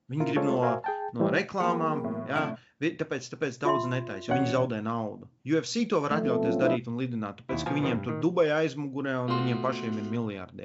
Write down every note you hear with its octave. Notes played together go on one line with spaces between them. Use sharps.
A#2 E4 F4 A#4
G#3 A3 F4 A4 C5 C#5
F#4 A#4 C5 E5 F5 G#5
G#4 G5 A5
E3 G3
E2 F#3 A#3 G#4 G5 B5
A2
C3 F3 A3 C4 D4 E4
F4 E5 C6
E1 C#4 F#5
F3 A3
B3 C4 A4
F#3 C#4 F4
D4 E4 B4 D#5 E5
D#2 E4
B2 F3 F5 G#5 A5
B2 D#3 F3 C4
G2
D#3
A3 B3 F4 F#4 C6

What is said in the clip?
Viņi grib no, no reklāmām, ja? tāpēc, tāpēc daudz netaisa, jo viņi zaudē naudu. UFC to var atļauties darīt un lidināt, tāpēc ka viņiem tur Dubajā aizmugurē un viņiem pašiem ir miljardi.